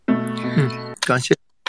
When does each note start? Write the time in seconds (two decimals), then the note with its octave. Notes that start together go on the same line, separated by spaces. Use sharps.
0.08 B2 A3
0.43 B2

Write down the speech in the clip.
嗯，感谢，